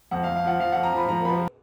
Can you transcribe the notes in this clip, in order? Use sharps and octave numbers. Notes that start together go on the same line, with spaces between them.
F2 F#5
F5
F2
F5
F3 F#5
F3 F5
F2 F#5
A#5
F3 B5
F3 A#5
F3 B5